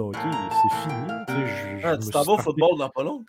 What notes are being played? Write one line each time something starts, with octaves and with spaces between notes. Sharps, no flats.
A2 E3 A#3
A#5
A5
A2 E3 A#3
G5
F5
C3 G3 A#3 G5